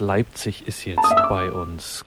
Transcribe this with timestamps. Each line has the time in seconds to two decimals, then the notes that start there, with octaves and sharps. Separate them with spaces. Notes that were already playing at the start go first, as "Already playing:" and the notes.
0.98 A5
1.04 D#6
1.11 E5
1.17 E6
1.24 D6